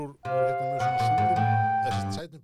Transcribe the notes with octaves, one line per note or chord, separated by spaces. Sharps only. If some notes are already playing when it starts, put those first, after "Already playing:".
C3 F5
B2 F#5
A#2
G#2
A2 G5
G2